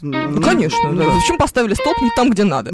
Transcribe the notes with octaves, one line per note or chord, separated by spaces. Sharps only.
D#4
A#3
A#4
A#4
C5
A#4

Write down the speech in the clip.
Ну, конечно, да. Почему поставили столб не там, где надо?